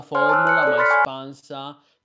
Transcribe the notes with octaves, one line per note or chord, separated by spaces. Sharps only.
C5 C#5 G#5 C6 F6
A5 C6 D6 E6 F#6
C#5 F#6 C#7
A4 D5
B5 C6 F6 A6 B6 C#7
G#5 C#6 F#6